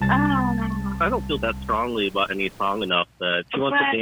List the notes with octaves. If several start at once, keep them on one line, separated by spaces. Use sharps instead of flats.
C2 A5 A6